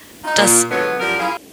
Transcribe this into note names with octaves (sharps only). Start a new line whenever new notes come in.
D#4 F4
A#2
F2 D3 F#3 G#3 B3 C#5
F#2 F3 G3 F#4 A#4
E4 F4 G#4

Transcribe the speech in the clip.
das